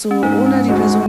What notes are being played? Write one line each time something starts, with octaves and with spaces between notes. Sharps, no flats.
C#4
G#2 D#4
C#4
G#3 D#4 F#4